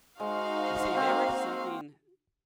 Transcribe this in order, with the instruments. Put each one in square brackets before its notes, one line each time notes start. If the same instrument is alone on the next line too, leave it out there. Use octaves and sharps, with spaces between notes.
[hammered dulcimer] G#3 [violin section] D#4 F#4 C5 F5
[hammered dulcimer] C4
A#3